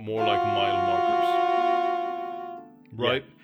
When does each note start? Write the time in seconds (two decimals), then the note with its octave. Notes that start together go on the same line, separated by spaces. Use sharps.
0.18 F4 F#4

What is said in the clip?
more like mile markers. Right?